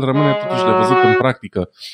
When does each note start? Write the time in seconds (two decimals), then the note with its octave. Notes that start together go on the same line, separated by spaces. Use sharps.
0.13 G#3
0.46 F#3
0.88 F#4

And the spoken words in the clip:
Rămâne totuși de văzut în practică